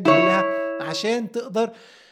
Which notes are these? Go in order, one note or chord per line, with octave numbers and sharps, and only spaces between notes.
E4 C#5